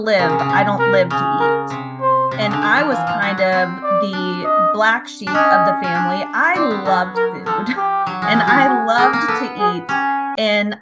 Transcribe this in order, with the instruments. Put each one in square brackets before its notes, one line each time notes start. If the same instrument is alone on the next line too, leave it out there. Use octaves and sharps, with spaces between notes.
[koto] C#3 [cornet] A#4
[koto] C3
C#3
C3
[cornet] A#4
[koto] C#3
[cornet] A#4
[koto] C3
[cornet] C5
[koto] C3
C#3
D3
D#3
F3
[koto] E3 [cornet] F5
[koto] F3
F#3
F#3
C4
[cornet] D5
[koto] D4
[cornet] D#5
[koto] D4
[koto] C#4 [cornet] D#5
[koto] C#4
D4
[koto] C4 [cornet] D5
[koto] B3
[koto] F#3 [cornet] A4
[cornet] A#4
[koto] F3 [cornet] A4
[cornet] G4
[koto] F#3
G#3
G3
G#3
[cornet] F#4
[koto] A#3 [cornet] G#4
[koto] A#3
[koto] B3 [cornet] A4
[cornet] G#4
[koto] C#4 [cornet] G4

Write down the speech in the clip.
live, I don't live to eat. And I was kind of the black sheep of the family. I loved food. Mm-hmm. And I loved to eat. And